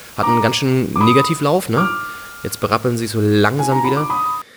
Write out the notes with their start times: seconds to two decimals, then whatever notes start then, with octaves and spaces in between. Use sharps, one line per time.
0.23 A#5 D6
0.96 D6
1.01 B5 D#6
1.77 D6 F6
3.59 G#5
3.72 A#5
3.84 B5
3.97 D6
4.10 B5 D#6